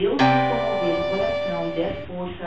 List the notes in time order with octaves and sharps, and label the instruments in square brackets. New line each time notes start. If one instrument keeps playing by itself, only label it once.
[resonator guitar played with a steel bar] C3 B3 G5 [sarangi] D5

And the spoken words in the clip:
Deus lhe comover o coração e der força